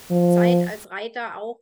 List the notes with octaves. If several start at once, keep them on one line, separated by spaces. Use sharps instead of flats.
F3